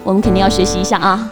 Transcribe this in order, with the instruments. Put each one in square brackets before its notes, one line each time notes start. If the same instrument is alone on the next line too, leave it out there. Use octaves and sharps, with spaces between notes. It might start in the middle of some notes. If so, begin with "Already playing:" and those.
[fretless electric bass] F1 A2 [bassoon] D3